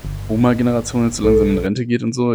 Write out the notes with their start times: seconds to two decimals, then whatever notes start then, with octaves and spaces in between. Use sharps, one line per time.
0.05 G1
1.24 B1 A4